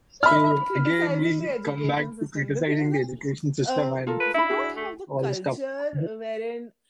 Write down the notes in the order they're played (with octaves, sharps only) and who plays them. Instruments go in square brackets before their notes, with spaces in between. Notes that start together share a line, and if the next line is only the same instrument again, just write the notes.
[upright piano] B5 F6
[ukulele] F4 A4 A#4
[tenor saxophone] B4
[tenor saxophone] E4 [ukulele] E5 B5
[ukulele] D4 F#4 G#4
[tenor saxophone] A3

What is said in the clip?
so again we come back to criticizing the The thing is, education system Uh, and we don't have the culture wherein